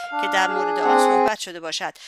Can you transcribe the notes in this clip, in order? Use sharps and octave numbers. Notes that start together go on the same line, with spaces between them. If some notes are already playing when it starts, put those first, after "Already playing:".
Already playing: F5
D4
G#4
C4 F#5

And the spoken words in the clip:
که در مورد آن صحبت شده باشد.